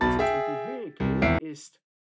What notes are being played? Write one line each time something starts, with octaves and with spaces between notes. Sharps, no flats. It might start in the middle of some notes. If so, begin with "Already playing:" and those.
B1 B2 A5 B5 A6
G#4 E5 G5
C2
G#1 E2 E5 C7 D7